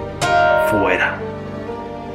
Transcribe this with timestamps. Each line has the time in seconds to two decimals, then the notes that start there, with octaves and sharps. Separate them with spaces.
0.22 D#4 F4 A#4